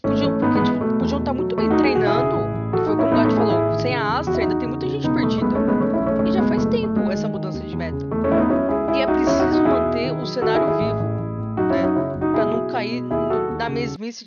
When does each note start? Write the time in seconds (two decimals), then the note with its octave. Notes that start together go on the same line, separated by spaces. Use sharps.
0.04 G#1 A3 C#4
0.23 E3 A3 C#4
0.42 G#1 B3 D#4
0.55 G#3 B3
0.62 E3
0.81 B2 A3
1.00 E2
1.20 B2
1.39 F#3
1.58 E2 A3
1.70 D#4 F#4
1.77 F#3
1.83 G#4
1.95 E1 F#4
2.07 E4 G#4
2.16 C#3
2.35 A1
2.54 A1
2.73 E3 F#4 A4
2.86 D#4 F#4
2.92 A2
2.99 C#4 E4
3.12 A1 B3 D#4
3.24 A3 C#4
3.31 A1
3.37 E4 G#4
3.50 A1 E4 G#4
3.69 D#3
3.88 C#3
4.08 E2
4.27 E2 F#4
4.34 E4
4.41 E2 D#4 F#4
4.65 C#3
4.85 C#3
5.04 E1 B3 D#4
5.17 B3
5.23 E1 A3
5.38 A3
5.42 B1 G#3 B3
5.55 A3 C#4
5.61 B1
5.68 G#3 B3
5.80 E3 A3 C#4
5.93 C#4 E4
6.00 B1
6.06 A3 C#4
6.19 F#1 A3 C#4
6.38 B2 G#3 B3
6.57 F#1 A3
6.77 F#1
6.83 A3
6.96 F#3 G#3
7.15 D#3
7.35 D#3
7.54 D#2
7.73 E2
7.92 C#3
8.11 E2 A3
8.24 A3 C#4
8.30 E2 E4
8.37 B3 D#4
8.50 F#3 C#4 E4
8.69 C#2 E4 G#4
8.88 C#2 E4 G#4
9.07 C#2 D#4 F#4
9.27 E2 C#4 E4
9.39 D#4 F#4
9.46 B2
9.52 D#4 F#4
9.65 E2 E4 G#4
9.84 B2
10.03 D#3
10.23 F#3
10.42 D#3 F#4 A4
10.55 E4 G#4
10.61 D#3
10.68 E4 G#4
10.80 A1
11.00 A1
11.19 A1
11.38 A2
11.57 F#2 D#4 F#4
11.70 C#4 E4
11.76 F#2
11.83 D#4 F#4
11.96 C#3 C#4 E4
12.15 F#1
12.21 D#4 F#4
12.34 B2 E4 G#4
12.53 F#3
12.73 B2
12.92 B2
13.11 D#2 E4 G#4
13.30 F#3 F#4 A4
13.50 D#2
13.68 C#3